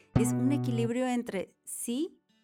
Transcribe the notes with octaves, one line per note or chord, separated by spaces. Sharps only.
B2 B3